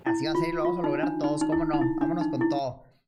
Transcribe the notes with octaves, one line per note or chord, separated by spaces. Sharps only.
E4
F4
F4
D#4
D4
D#4
D#4
E4
D#4
E4
D4
D#4
E4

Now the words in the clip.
Así va a ser y lo vamos a lograr todos, ¿cómo no? Vámonos con todo.